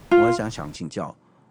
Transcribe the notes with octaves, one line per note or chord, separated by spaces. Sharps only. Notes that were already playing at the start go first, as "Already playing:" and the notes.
F4